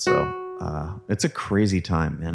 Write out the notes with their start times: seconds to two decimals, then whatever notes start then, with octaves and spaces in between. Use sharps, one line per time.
0.07 F#4